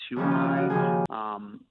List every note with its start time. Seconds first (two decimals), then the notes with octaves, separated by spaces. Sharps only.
0.16 D#2 C#3 F3 C#4
0.31 F4
0.44 F4
0.57 F#4
0.70 D#2 C#3 F3 G#4